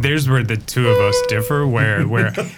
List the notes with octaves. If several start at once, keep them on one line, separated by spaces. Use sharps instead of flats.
B4